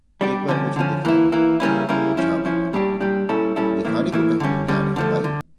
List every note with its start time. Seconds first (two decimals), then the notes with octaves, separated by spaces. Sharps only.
0.21 G3 D4 G4
0.48 D3 F3 C#4
0.76 D3 F3 C#4
1.05 E3 A#3 E4
1.32 E3 A#3 E4
1.60 C#3 G3 A#3 C#4 E4
1.89 C#3 G3 A#3 C#4 E4
2.17 F3 C#4 E4
2.45 F3 C#4 E4
2.73 A#2 G3 D4 G4
3.00 A#2 G3 D4 G4
3.29 A#2 G3 C#4 E4 A4
3.56 A#2 G3 C#4 E4 A4
3.85 A2 E3 A#3 E4
4.12 A2 E3 A#3 E4
4.40 D3 G3 C#4
4.68 D3 G3 C#4
4.96 D3 F3 A3
5.24 D3